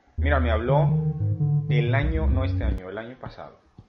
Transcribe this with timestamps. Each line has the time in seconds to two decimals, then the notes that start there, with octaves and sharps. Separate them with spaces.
0.18 D#2
0.69 D3
0.89 D#3
1.20 G#2
1.40 D3
1.69 D3
1.87 A#2
2.02 B1
2.14 C#2
2.32 F#2
2.62 B1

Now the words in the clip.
Mira, me habló el año, no este año, el año pasado,